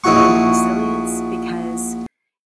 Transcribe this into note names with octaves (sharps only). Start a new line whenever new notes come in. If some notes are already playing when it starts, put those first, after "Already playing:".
A#1 D#4 E4 F#4 F#5 C#6